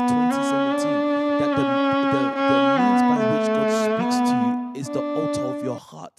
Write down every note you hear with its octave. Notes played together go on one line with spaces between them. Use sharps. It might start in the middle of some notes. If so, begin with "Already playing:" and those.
Already playing: B3
C#4
D4
C#4
C#4
B3
A3
B3
D4